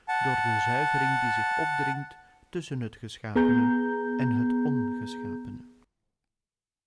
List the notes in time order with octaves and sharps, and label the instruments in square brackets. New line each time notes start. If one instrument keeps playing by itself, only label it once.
[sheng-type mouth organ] F#5 A5
[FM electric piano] B3 G#4 A#5 G6